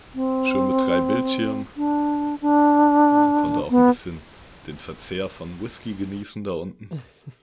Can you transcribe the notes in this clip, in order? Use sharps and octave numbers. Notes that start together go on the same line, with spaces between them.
C4
D4
D4
B3